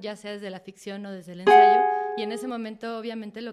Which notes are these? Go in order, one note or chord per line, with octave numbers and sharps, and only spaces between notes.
G#4 F#5 G5 C6